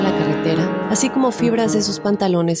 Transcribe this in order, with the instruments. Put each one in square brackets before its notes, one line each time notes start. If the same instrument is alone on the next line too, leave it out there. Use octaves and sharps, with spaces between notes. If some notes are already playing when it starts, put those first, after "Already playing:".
Already playing: [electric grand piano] E2 C#3 G#3 D#4
[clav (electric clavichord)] E3
F#3
E3
D#3